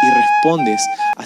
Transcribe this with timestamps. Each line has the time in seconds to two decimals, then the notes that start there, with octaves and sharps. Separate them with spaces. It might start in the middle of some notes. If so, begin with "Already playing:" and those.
Already playing: G#5
0.58 G5
0.98 G#5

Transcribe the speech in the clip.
y respondes a